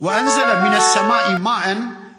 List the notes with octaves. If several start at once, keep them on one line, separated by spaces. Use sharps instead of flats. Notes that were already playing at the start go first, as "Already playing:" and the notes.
A4
C#5
F5
F#4
A4
C#5
F5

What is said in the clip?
Ve enzele mines semai maen